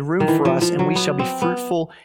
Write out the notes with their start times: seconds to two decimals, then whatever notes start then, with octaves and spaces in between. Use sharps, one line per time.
0.20 D#3
0.28 E3
0.45 F3
0.62 F3
0.79 F#3
0.95 B3
1.19 C4
1.42 B3